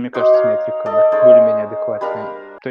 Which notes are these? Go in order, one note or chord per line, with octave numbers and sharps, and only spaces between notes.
D#4 F#4 C6 D6
C#5 F5 A#5
A4 D5 D#5
G#3 C#4 D#4 C5
G3 D4 A#4 F5